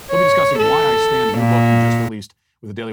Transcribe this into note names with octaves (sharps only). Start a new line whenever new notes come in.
C#5
A4
A#2